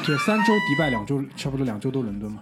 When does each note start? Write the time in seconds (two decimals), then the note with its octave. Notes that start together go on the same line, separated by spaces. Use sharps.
0.05 F6
0.16 D6
0.27 E6
0.38 A#5
0.49 B5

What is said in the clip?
对， 三周迪拜，两周差不多两周都伦敦嘛。